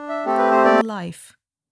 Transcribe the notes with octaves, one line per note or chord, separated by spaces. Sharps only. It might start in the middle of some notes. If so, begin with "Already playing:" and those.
Already playing: D4
E5
A3 C4 G4 A4
B4
C5
D5